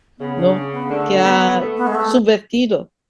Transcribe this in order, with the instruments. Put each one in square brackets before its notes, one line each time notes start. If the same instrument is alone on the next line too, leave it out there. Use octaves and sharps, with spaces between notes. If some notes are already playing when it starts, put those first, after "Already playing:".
[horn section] C#3 [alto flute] B3
[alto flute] D4
C#4
B3
[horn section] D3 [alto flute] A3
[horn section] B3
A3
[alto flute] B3
G#3
A3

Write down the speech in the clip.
¿no? Que ha subvertido